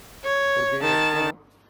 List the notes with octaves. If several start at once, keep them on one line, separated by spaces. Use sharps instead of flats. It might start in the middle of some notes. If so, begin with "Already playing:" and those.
C#5
D#3 A5